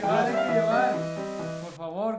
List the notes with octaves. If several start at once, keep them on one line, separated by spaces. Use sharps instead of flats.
E3 G5
F#5
G3 C4
E5
F5
E3 E5
G3 C4 D#5
E3
G3 C4
E3